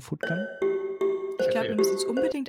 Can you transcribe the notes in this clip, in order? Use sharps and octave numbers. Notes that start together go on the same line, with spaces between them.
C#5
G4
G4
C5
G4
C5